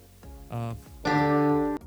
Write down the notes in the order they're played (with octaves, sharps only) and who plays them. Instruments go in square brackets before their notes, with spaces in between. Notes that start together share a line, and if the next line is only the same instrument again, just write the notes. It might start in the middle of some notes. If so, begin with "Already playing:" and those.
[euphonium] D3 [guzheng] D4 G4